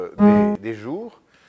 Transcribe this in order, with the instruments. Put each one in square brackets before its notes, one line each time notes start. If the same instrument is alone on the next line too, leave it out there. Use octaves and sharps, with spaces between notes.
[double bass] G#3